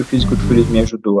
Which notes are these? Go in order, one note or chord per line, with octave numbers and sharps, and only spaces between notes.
E1 A1 F#3 G3
G2 D3
F1